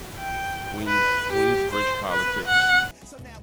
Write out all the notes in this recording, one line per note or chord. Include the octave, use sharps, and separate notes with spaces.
G5
B4
G4
C5
B4
F#5